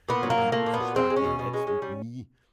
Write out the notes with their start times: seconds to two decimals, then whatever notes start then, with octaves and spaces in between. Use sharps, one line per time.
0.09 A#2 B3
0.23 F#3
0.30 A#3
0.38 A#2
0.52 A3 A#3
0.66 A#2
0.74 B3
0.80 F#3
0.95 G#3 C4
1.10 G#3
1.16 C#4
1.24 B2
1.39 B2
1.54 G#3
1.67 G#3
1.82 G3